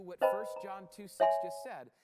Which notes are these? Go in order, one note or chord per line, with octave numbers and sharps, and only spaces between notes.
B4 C5 D#5 G5 A5 B5
A#5
C#5 E5 G#5 C6